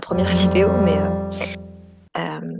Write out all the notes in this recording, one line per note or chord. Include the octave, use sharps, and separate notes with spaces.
F2 G3